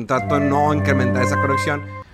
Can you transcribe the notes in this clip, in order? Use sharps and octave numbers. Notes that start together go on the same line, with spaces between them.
G2 F5
E5
D5
D5
G2 D5
C5
C5
C5